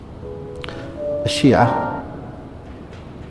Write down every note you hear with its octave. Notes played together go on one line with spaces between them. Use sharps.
G#4 B4
G2 C#4 E4
D3 D5
C4 D4 A#4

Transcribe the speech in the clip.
الشيعة